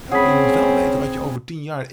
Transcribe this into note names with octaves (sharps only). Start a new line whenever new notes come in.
C4 C#4 G#4 F#5 B5 B6